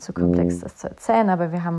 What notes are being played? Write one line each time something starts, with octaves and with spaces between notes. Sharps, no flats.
F2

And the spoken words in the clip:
zu komplex, das zu erzählen, aber wir haben